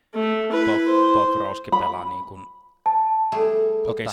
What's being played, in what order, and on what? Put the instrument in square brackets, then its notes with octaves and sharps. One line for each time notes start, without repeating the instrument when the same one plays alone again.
[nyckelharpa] A3
[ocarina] E4 [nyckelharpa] B4
[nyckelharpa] C5
[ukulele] B5
[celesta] A5
[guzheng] G3 A3 G#4